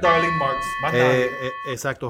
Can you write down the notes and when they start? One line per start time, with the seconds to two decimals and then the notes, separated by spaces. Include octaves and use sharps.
0.05 C#6 A6 B6 G7